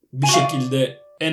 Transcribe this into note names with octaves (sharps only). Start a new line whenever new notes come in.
G#5
F#4
F5
D5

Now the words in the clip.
bir şekilde en